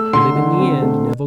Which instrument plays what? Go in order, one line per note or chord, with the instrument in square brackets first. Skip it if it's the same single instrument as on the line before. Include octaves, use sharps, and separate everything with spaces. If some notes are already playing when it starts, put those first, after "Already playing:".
Already playing: [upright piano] A3 E6
D3 C6
D3
C4
A3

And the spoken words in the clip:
live in the end, Neville